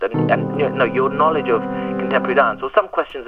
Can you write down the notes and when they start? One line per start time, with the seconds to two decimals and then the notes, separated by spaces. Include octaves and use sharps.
0.14 B2 D#3 G3 B3 C4 A4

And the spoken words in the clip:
and and you know, your knowledge of contemporary dance, or some questions